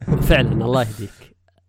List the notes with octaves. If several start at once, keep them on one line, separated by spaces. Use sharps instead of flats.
C2 D3 F#3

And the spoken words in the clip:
فعلا الله يهديك.